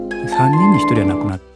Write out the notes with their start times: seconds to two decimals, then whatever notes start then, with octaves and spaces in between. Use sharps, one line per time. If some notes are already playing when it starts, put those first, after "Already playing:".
Already playing: G#3 C4 F4
0.11 G#5
0.32 A5
0.53 E3 A3 D4 G#4 C6
0.74 C6
0.95 D6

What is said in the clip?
3人に1人は亡くなっ